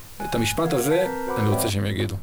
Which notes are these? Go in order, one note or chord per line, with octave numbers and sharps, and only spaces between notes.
G#5 F#6
A#4 F5 F#5 G#6
B4 A5 G6 B6
C4 A#4 A#5
F#4 B4 C5 F#5 B5 D6
C4 C#5 D5 E5 G5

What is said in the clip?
את המשפט הזה, אני רוצה שהם יגידו.